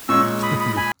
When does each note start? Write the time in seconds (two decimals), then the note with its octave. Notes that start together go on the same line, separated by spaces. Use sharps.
0.09 A#2 G#3 C#4 C#6 E6
0.43 B5 D#6
0.60 B5 D#6
0.77 G#5 B5